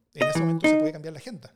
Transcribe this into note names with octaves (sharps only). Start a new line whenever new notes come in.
D#5
E3
D#4